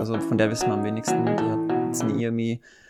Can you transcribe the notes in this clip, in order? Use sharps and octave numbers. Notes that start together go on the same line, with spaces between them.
E3 C#4
D#4
F#3
D#4
E3 F#3
G#3
A2 A3
B2 F#3
C#3 E3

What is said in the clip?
Also von der wissen wir am wenigsten. Die hat jetzt nie irgendwie